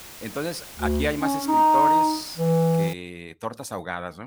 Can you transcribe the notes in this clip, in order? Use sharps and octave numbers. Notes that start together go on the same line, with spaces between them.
D2
C#4
D#4
E3